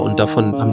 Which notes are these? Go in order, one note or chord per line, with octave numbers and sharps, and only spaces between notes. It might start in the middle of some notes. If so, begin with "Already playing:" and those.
Already playing: D#3
C#3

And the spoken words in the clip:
so. und davon haben